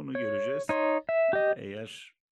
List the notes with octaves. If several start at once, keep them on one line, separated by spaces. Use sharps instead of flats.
C#5
D#4 C#5 C6
E5
G4 D#5